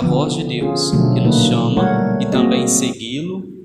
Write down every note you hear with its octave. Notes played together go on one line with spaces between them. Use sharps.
D3 F3 B3
C#4 F4 G#4
B2 D3 F3 F#3 A3
A#2 D3 A#3 D#4 B4
G3 A3 A#4 C#5 F#5
A#3 C4 F#4 G#4 D#5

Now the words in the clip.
voz de Deus que nos chama e também segui-lo